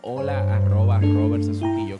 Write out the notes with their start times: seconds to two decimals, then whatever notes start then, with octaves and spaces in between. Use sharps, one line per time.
0.16 G2 C5 C#5 G#5
1.01 A3 D4 A4
1.61 E4 G5 A#5